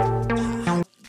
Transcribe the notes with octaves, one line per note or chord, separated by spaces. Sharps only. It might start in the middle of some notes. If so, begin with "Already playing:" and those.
Already playing: A#2 G4 A4
A#3
F3